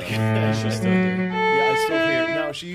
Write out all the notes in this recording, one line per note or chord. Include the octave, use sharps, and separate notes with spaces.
A2
F#3
A4
E4